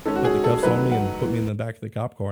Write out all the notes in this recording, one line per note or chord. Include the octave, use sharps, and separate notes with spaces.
D#3 G#3 C#4 A4
F#4
G#4
A4
D#3 F#3 A3 B4
F#5
E3 B3